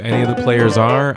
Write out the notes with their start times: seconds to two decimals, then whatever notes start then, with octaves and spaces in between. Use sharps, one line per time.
0.11 F3 D4 D#4 G#4 D#5 F#5
0.25 F#5
0.37 B3
0.59 C2 D3 E3 A#4 C5
0.71 C5 D5
0.89 A4 B4 D5 E5 F#5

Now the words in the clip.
any of the players are.